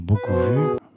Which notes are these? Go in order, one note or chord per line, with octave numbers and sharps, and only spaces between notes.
B4
B2 C5
B4
B2 G#4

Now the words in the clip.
beaucoup vu,